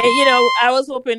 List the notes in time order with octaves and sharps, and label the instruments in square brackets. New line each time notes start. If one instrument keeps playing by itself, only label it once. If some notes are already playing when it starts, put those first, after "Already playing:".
Already playing: [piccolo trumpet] C6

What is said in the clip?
And, you know, I was hoping